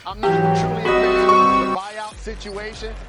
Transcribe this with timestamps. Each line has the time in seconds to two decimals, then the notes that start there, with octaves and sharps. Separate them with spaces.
0.23 G#2 E3 F#3 G4
0.85 G3 C4 F#4 B4 D#5 E6
1.29 C#6